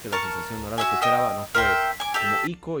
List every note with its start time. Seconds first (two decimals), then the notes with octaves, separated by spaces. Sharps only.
0.12 A#4 A5 C#6
0.78 F#4 E5 G#5
1.01 D#5 G5 D#6 E6
1.54 A#4 C5 E5 G5
2.00 G#5 D6
2.14 G4 A4 E5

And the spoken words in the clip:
que la sensación no era lo que esperaba, no fue como Ico,